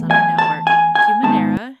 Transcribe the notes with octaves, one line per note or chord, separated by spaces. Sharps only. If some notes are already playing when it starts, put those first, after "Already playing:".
Already playing: E2 A3
G#5
A5
G#5
G#5
G#2 D#3 G#3 B3 A5